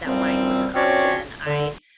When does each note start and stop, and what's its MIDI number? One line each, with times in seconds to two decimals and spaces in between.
0.06 0.68 42
0.06 0.68 46
0.06 0.68 53
0.06 0.68 55
0.06 0.68 60
0.74 1.20 53
0.74 1.20 60
0.74 1.20 61
0.74 1.20 66
0.74 1.20 73
0.74 1.20 74
1.45 1.66 50